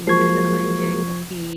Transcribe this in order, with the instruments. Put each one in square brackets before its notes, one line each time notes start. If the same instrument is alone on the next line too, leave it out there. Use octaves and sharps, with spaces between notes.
[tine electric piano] F3 G#6 [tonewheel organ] F#3 G#3 A#3 [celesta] C#6 C7